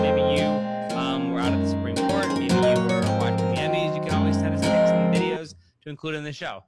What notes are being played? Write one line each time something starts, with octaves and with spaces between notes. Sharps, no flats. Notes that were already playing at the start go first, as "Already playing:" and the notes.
Already playing: F2 D#3 G#3 C4 C5
A#2 G#3 C4
A#2 F3 A#3 C#4
F#2 D#3 G#3
F#2 D#3 A#3 C4
C#4
C5
G#4
A#4
A#2 F#3 A#3 C5
D#5
C#5
C#5
G#2 F3 C4
A#4
A#4
D#2 D#3 F#3 C4 C5
F#2 D#3 G#3 C4
G#2 F3 G#3 C4 A#4
F#3 A#3